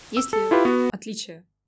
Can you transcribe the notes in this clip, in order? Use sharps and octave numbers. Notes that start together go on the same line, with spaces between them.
E6
A4
E4 F4 G4 B4
B3 F#4